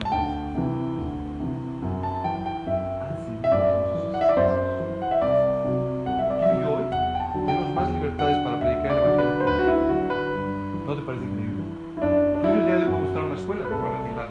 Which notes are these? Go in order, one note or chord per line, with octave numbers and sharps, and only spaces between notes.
A5
D2 G5
C3 E3
D2
C3 E3
F#2
A5
E3 G5
G5
F#2 E5
E3
E5
F#2 D5
E3
F#5
E5
D5
F#2 C5
E3
F#5
E5
C2 D5
C3 F#3
C2 F#5
E5
D5
E5
C3 F#3
E2 F#5
G5
A5
D3 F#3
G5
E2 G5
D3 F#3 F#5
D2 E5
D5
D3 F#3
B4
C5
D2 B4
F#4
E4
D3 F#3 F#4
B4
G2
E3
G2
E3
E4
F#2 D4
D4
F#3 E4
F#2 F#4
F#3
B4
C2 A4